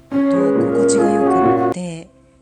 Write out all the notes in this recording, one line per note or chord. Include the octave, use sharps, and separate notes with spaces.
C#4 C#5
G#3
B4
A#2
A#4
C#4
F4 G#4
C#4
F#4
A#2
F#4